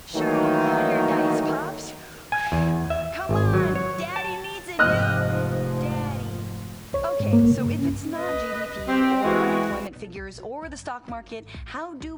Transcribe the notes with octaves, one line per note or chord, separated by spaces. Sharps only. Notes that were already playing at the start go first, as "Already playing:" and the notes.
D#3 E3 F#3 A3 A#3 D#4
G#5
E2
E5
G#1
F#3
C#5
A5
F1 G#2 F3 D#5 F6 F#6
C#5
G#2
A#3
C#3
G2
C#4
B4 D#5
C4 G4
E3 G#3 F#4